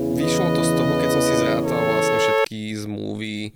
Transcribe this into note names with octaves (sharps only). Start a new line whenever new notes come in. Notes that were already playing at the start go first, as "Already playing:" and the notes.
Already playing: E2 C#3 E3
B4 D#5
A4 C#5